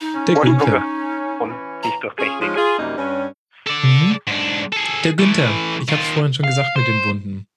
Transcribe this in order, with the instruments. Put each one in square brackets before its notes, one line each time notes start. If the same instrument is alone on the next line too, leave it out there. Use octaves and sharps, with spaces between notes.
[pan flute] D#4
[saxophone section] C#4
[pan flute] D#4
[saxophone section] E3 C#4
[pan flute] A#5
[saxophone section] C#4 F4 G#4
F3 G#3 C#4 D#4 F4
F4 G#4
F#2 C3 G3 A#3 D#4
G2 C#4
[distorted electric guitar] A4 D5
G#2 D4
G#4 A4
E3 A3
D#3 F4
[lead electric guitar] F5
C5